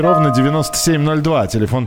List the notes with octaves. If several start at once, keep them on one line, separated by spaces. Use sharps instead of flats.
D#5 F5 C6 D#6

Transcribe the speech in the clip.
ровно 9702, телефон